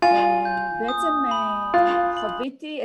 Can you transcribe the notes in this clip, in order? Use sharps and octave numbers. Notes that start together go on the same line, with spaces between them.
F4 G#5
G6
D#6
B5
F4 F#6
F#7